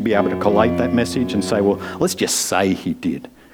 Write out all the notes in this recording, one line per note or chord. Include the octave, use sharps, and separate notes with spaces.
F#2
F2
F#2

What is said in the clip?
be able to collate that message and say, well, let's just say he did.